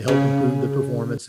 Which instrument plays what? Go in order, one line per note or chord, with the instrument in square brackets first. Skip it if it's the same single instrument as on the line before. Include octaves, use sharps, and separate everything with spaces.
[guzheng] C#3